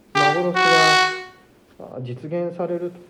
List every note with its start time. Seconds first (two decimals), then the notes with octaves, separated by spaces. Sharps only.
0.15 G4
0.55 F#4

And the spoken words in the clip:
幻は実現される